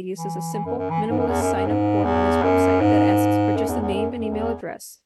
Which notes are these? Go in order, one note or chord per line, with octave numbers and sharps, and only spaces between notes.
E3
E3
F#2
F#2
E3
G#2
F#2
E2
F#2
F#2
G#2
E2
F#2
G#2
F#2
E2
E2
F#2
F#2
E2